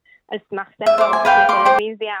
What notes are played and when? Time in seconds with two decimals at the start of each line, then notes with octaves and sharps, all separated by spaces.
0.86 E5
0.98 C5 D6
1.13 G#5
1.25 B4 F5 G5
1.49 C6 D6
1.65 C5 G5